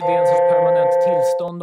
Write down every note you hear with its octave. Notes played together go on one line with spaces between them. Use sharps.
B4 C5 F5 A5